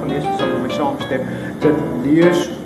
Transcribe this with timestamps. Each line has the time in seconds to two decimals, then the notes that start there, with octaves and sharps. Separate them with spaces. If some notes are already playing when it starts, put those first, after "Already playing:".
Already playing: D#2 D3 F3
0.09 F#4
0.24 G4
0.39 C2 A#2 F3 G#4
0.70 D5
1.00 B1 B2 C#5
1.61 E2 C#3 E3
2.22 D3 F3 C#5